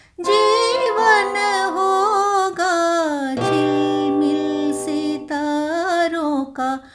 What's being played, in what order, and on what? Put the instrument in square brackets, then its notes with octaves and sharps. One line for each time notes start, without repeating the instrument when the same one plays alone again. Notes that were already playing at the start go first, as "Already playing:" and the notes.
[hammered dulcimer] F4 C5
B4 F5
B3 C#6
[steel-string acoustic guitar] B2 G4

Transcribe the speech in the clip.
जीवन होगा। झिलमिल सितारों का